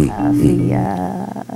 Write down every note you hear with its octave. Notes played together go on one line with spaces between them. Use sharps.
B2 D4
B2
B2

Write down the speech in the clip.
في